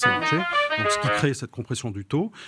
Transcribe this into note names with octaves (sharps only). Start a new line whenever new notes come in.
B3
D#4
F4
D5
D#4
G#3
G#2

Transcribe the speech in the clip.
ces mm-hmm. marchés. Donc, ce qui crée cette compression du taux,